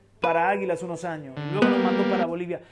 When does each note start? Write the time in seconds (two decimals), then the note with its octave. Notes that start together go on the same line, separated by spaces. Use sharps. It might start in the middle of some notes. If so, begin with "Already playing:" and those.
0.24 B4
1.37 D3
1.62 G3 A#3 B3